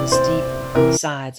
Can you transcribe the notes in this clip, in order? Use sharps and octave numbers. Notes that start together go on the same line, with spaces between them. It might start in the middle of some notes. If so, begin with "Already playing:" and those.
Already playing: C3 E3 D5
C5
C3 E3 A#4